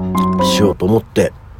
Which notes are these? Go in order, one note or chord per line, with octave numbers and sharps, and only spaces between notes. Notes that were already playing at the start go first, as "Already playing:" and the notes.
Already playing: F#2
F#2 C6
C4 B5